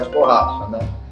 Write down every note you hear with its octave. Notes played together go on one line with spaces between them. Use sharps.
C5
D6
A#5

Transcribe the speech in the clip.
de borracha, né?